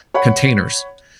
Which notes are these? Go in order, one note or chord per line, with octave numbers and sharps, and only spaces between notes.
C#5 F#5 B5